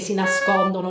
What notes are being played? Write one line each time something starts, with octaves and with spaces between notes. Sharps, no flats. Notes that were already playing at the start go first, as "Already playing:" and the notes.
C#5
C#5
D5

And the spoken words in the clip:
si nascondono